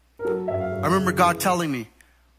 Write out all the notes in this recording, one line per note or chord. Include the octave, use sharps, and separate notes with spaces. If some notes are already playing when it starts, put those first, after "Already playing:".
A#4
F#3 A4
F#2 E5
F5
F#2
C#3
E3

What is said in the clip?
I remember God telling me,